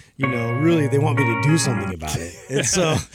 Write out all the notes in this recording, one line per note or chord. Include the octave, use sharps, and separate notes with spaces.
A#2 C#5
A#2
C#4 A#4
G#4
G3
F4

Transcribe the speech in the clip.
you know, really they want me to do something about it, and so